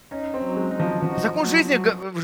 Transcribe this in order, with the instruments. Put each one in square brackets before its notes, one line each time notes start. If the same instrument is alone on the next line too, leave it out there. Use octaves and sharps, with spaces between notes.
[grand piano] C#4 [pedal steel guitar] D#4
[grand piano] C4
[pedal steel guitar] F#3
[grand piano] G#3
[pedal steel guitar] D#4
[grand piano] F3
[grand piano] F3 [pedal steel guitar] F#4
[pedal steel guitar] F#3
F#4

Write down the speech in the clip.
А закон жизни